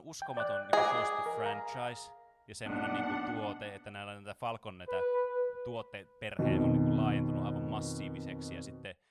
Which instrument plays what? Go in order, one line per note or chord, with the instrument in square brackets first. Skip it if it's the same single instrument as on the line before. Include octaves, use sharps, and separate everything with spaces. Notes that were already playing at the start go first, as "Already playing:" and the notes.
[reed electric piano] G5
D5 F#6
[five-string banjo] G#4 [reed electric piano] D#5 D6
[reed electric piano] A#4
F5 A#5
[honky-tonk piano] B1 A#2 [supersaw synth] D4 F#5
[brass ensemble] B4
[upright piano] F2 B2 D#3